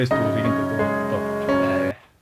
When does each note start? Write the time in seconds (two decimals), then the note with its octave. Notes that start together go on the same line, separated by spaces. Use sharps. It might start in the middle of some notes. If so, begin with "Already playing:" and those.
0.11 F#2 C#3 D#4 D#5
0.44 C#4 C#5
0.79 G#3 G#4
1.48 F#2 C#3 C#4